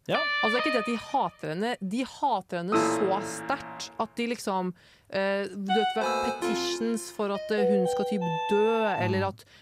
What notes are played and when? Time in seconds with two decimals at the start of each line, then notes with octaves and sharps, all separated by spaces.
0.15 D5
0.60 D#5
2.72 A1 A#2 E4 A4 D#6 E6
5.70 F#5
6.01 B2 A3 A#3 C5 G#5 E6
6.42 F2 F4 A4 F5
7.35 D#5
7.58 B3 B4
7.85 G5
8.22 A5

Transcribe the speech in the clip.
Ja. Altså det er ikke det at de hater henne, de hater henne så sterkt at de liksom eh, Du vet, vært petitions for at eh, hun skal typ dø, eller at